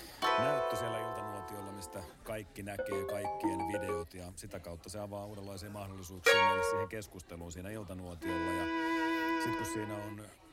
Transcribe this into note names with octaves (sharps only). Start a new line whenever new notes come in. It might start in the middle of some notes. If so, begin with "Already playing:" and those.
E4 F#4 A4 B4 C5
C5
G4
D#5
G#5
E4
G#5
C5
G#4
A#4 C#5 A#5 C#6
E4 B4